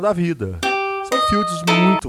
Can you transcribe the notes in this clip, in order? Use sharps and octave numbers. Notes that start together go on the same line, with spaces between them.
G4
D#5
D#4 E4 A4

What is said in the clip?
da vida. São fields muito